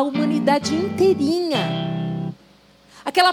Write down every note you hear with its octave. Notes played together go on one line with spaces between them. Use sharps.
F3 G3 A#3 D4
E2 G2 A3 G4
C2 E3 G3 E5 G5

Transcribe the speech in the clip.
humanidade inteirinha. Aquela